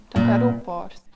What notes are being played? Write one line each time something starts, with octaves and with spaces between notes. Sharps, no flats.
A#2